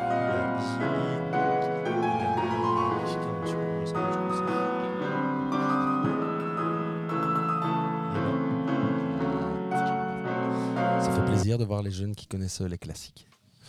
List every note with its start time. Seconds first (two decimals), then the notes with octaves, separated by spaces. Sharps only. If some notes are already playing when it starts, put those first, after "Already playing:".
Already playing: A#2 G3 C4 F5 F#5
0.10 D#5
0.28 A#2 G3 C4
0.80 C#3 E3 G#3 B3 E5
1.33 C#3 E3 G#3 B3 F#5
1.85 A#2 F3 A3 G5
2.03 G#5
2.20 G#5
2.37 A#2 F3 A3 A#5
2.51 B5
2.64 C6
2.77 C#6
2.90 E3 G#3 B3
3.42 E3 G#3 B3
3.95 A2 F#3 B3 D#6
4.30 D#6
4.47 A2 F#3 B3 D#6
5.00 D3 G3 C4
5.52 D3 G3 C4 D6
5.70 D#6
5.87 D#6
6.04 A2 E3 G#3 D#6
6.22 E6
6.40 E6
6.57 A2 E3 G#3 D#6
7.09 C#3 E3 A3 E6
7.23 E6
7.35 E6
7.49 D#6
7.62 C#3 E3 A3 A5
8.14 C#3 E3 A3 C4
8.67 C#3 E3 A3 C4
9.19 C#3 F#3 A3
9.71 C#3 F#3 A3 F#5
10.24 B2 F#3 A3 C4
10.76 B2 F#3 A3 C4 F5